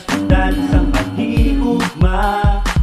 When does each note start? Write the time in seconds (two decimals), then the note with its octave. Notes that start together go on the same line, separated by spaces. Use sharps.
0.12 G2 G#3
0.29 F#2
0.39 C#4
0.47 G2
0.58 F#2
0.65 G2 E3
0.92 G#2
1.18 G2 A#3
1.46 C#4
1.72 F3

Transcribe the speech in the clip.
syudad sang paghigugma.